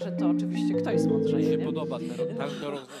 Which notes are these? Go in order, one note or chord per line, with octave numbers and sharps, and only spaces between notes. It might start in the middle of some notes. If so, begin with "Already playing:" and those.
F3 C5
A#3 D4
F3
A#3 D4
A2 B4
E3 A3 C4 D#4 A#4
A2 A4
E3 A3 C4 D#4
F#3 A#4
B3 E4
F#3
B3 E4
D#3 B4
G#3 C4